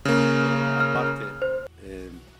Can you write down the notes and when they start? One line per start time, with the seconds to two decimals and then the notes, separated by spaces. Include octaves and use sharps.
0.05 C#3 A#3
0.80 F6
1.42 C5